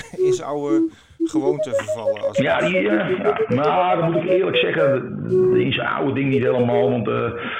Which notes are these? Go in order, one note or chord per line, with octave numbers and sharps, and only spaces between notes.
F#4
E4
E4
D#4
F#4
D#5
C#5
D#5
C#5
C#5
C#5
E5
D#5
C#5
E4
F#4
G#4
A4
B4
A4
C#5
D#5
E5
D#5
C#5
B4
C#5
F#4
G#4
A4
B4
G#4